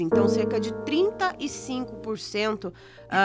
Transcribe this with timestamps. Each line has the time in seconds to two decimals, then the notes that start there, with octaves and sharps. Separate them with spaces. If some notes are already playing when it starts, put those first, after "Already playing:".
0.12 G#2 A3 A#3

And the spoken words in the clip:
Então, cerca de 35% uh,